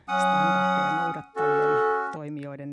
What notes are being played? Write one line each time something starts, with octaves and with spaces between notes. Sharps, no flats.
F#3 C#4 F#5 D#6
C#4 F#4 A4